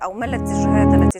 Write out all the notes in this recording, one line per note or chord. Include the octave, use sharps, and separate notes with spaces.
E2 B2 G#3 C#4